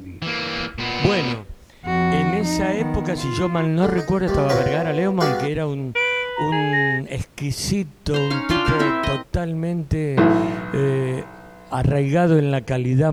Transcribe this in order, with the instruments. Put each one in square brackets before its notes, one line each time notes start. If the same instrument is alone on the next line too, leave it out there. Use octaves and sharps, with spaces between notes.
[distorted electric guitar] E3 A#3
A#2 B3
[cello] F2 F#4
D#4
D#3 B3
F4
[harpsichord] D3
D#4
D#2 G3
B3 D#4 F4 F#4 B4 C#5
G3 B3 D4 F#4 G#4 F5
[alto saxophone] B4 [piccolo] D7
[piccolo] A#5
[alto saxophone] G#4
[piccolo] A#6
[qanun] C5 A#5
C#4 D#4 F5
D4 F4 F5 G5
C#4 A#4 C5 F5
C4 E4 E5
D#5
[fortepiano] B1 A2 E3 E4